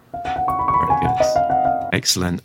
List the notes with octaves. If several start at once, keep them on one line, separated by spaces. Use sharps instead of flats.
F5
F#5
F#5
C#6
B5
C#6
B5
G#5
F#5
D#5
F5
F#5
F5